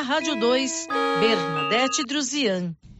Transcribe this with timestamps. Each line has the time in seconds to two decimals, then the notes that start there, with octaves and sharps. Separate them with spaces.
0.20 E4 B6 D#7
0.90 C#4 A#4 D#6 G#6
1.54 D#6 E7 F7